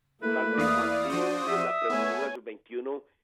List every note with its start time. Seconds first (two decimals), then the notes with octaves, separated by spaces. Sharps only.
0.23 A3 A#3 E4 B4
0.58 E2 E4 D5 F5 D#6
1.10 F3 F#4 C5
1.47 E5
1.90 A3 B3 C#5 G#5